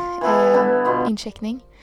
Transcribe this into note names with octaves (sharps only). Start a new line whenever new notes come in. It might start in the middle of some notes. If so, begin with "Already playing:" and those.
Already playing: F4
E3 B3 E4 A4
D3 G3 B3 E4
B2 B3 F4